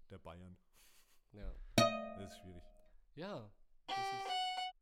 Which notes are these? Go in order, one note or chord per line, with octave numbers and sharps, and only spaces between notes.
D#5
G4
F#5